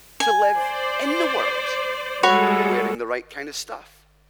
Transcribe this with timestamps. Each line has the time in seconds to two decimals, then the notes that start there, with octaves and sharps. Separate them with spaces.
0.20 G#5
0.56 C5 D5
2.23 G3 G#3 F#4 A4 C#5 B5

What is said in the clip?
to live in the world, wearing the right kind of stuff.